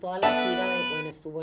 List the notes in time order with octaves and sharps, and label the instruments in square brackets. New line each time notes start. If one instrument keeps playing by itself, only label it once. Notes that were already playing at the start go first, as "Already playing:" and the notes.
[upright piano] B3 A5 [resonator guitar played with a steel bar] D4 A4 F#5 [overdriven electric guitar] B4 [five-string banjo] E5